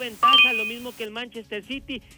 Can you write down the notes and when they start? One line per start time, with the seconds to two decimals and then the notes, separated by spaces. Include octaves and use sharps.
0.23 D6
0.28 F7
0.33 G7
0.38 D#7